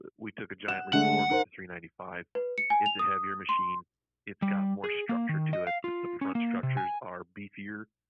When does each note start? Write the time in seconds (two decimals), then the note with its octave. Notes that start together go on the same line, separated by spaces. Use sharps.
0.68 F#5 F#6 E7
0.93 D3 G#3 A3 F#5
1.30 D#4 A#4 C5
2.35 B4
2.58 C#7
2.70 G#5
2.86 F7
2.99 D#6
3.49 C6
4.42 G3
4.84 G#4
5.09 A#3
5.29 D#3
5.53 D#5
5.67 F5
5.84 F4
6.21 C#4
6.35 A#3
6.63 C3
6.77 G#5